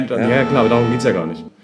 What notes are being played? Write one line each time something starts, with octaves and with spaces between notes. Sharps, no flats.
E2 A#3 A4